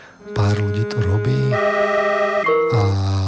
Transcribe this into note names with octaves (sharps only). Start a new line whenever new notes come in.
G#3
G4 D#5 E5
E3 A#4 C#6 C7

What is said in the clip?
pár ľudí to robí a